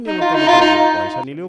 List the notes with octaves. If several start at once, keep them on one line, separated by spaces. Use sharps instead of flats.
D#4
F4
D#4
F4
D#4